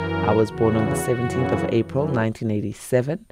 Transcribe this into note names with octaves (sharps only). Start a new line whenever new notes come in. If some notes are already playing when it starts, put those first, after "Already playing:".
Already playing: F#2 E3 A#4
E2 C#3 E3 F#4
F#2 C#3 E3
F#2 E3